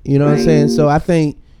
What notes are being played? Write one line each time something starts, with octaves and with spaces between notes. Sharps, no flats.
A#3 F4 G4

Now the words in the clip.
You know what I'm saying? So I think